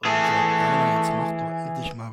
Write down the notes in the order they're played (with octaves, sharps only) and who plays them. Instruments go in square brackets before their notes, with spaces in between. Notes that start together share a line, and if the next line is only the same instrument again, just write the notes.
[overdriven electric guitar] E3 G#4 [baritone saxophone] A3